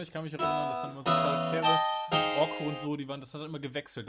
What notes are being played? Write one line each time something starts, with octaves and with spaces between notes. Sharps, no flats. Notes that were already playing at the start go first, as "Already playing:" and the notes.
B3 E4
E2 C#3 B4 E5 D#6
D#5 G5 A5
D#4 G#4 C5 F5 G5 G#5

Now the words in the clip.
Ich kann mich erinnern, dass dann immer so Charaktere, Orko und so, die waren, das hat immer gewechselt.